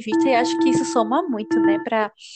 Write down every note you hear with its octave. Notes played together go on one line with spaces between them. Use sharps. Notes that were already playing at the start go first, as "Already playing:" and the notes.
E4
E4
E4
E4
E4